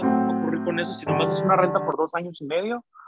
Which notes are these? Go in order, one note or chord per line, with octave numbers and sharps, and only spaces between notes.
A2 F#3 C4
E2 D3 G3 D4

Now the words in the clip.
a ocurrir con eso, si nomás es una renta por dos años y medio,